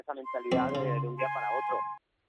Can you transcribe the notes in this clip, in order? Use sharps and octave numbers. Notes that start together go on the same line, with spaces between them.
C6
F2 C4 D5
C#3
G#5 C6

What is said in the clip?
esa mentalidad de, un día para otro.